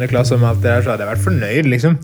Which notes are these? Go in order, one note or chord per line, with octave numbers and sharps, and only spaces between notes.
A#2
C3
A#2
G2
G2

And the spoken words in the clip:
klasse om alt det her, så hadde jeg vært fornøyd, liksom.